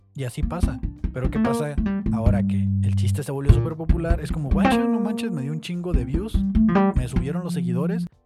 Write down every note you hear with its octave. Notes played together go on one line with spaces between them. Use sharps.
A#3
C4
D4
D#4
D4
A3
A#3
A3
G3
A2
G2
A#2
D3
D#3
F3
G3
C4
A#3
C4
D4
G3
A3
F3
G3
D#3
F3